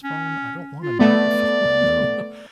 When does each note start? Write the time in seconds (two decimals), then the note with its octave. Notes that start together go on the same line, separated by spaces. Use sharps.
0.04 C#4
0.82 F4
0.99 A3 B3 D5